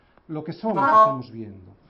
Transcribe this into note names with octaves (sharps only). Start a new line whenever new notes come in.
G3
C#4
D#4
A3